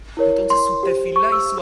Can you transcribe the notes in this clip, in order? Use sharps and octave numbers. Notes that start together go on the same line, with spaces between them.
E4 A#4 C#5
C6
G4 C5
C#6
E6